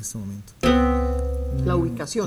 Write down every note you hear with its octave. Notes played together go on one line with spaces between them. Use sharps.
C#2 B3 C4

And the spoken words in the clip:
este momento. La mm, ubicación.